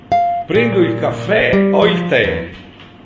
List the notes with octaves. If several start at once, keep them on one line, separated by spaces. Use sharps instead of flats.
F5
A#2
G3
F3
E2